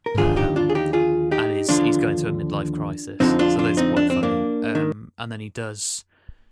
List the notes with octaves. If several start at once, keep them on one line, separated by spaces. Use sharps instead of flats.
A#4
D#2 D3 F3 F4 G#4
D#4 G4
D4 F4
G#4
D#4 G4
F4 G#4
D#4 G4
D#2 D3 F3 D4 F4
F2 D3 F3 C4 D#4
D4 F4
D4 F4
C4 D#4
D4
C4
A#3 D4
D#3